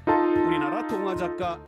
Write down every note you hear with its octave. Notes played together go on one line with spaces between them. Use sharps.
D#4 F4 A4 A5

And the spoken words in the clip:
우리나라 동화작가